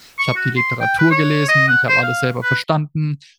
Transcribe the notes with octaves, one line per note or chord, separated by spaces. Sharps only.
C#6
F#4
C6
G5
B4
C#5
D#5
F#5
C5
F5
B4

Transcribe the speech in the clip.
Ich habe die Literatur gelesen, ich habe alles selber verstanden,